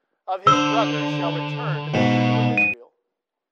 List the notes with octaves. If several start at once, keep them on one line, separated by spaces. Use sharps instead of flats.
D3 C5 E6
G#2 B2
D#7